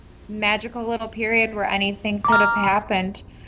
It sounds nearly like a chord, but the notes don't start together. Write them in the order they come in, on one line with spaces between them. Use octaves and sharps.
D6 A#5 F6